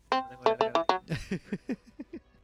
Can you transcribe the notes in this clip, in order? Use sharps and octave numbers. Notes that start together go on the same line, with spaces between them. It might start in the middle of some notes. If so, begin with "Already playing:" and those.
C4
A3
A3
E3
F#3